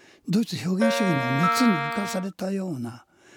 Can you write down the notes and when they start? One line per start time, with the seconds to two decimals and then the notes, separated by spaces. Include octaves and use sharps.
0.81 A#3 C#5
1.43 E6